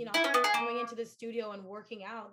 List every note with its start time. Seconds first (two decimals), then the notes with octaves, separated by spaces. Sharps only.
0.14 E4
0.24 C#4
0.34 B3
0.44 G#4
0.54 A#3